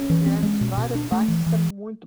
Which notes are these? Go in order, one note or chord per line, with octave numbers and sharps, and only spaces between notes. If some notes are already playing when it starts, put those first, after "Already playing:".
Already playing: C#4
E3
C4
G#3
B2
B2
D4
A3
E3
E3